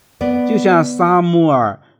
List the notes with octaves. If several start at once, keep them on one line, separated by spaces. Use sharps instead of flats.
B3 D5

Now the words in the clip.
就像撒母耳